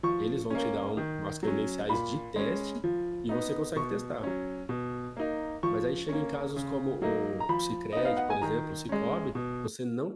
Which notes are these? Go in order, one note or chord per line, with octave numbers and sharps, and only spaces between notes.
F3 C#6
A#3 C#4
D#3
F#3 C#4
A#2 B5
G#3 C#4
F3
B3 D#4
B2 C#6
F#3 C#4
B2
A#3 D#4
F3 C#6
A#3 C#4
C#3
F#3 A#3 D#4
A#5
F3 B5
B3 D#4 D#5
F5
F#5
G#5
D#3 A#5
G#3 C#4
B2